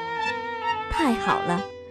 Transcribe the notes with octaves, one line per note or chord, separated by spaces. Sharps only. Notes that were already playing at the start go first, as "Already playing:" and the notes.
Already playing: A#4
A5
A4 A#5
A#5
G4
G#5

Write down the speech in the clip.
太好了，